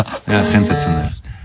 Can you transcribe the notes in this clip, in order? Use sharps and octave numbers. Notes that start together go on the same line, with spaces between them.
G#3
D3